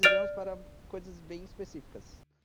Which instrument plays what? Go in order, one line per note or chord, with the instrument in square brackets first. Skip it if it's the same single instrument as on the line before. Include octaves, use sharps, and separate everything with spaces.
[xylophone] D5 F6 A6 D7 F7